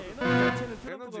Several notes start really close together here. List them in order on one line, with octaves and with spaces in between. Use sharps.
B3 F3 B2